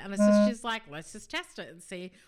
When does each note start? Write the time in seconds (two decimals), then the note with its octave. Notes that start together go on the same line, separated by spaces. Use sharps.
0.17 G#3